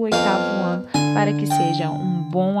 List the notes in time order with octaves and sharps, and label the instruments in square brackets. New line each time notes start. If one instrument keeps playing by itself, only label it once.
[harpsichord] F2 F5 [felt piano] B3
[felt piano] D3 [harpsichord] G#5
[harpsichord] G5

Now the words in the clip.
oitavo ano, para que seja um bom